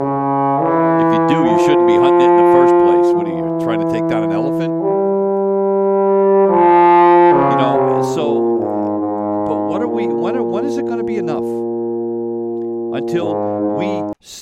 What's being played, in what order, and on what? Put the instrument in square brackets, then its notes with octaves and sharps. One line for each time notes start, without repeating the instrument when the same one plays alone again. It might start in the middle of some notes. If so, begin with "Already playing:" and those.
Already playing: [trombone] C#3
E3
F3
E3
G3
F3
C#3
C3
A#2
G#2
G#2
A#2
G#2
G#2